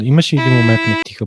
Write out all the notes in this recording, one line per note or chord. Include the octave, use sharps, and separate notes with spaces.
E4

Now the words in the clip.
имаше един момент на тиха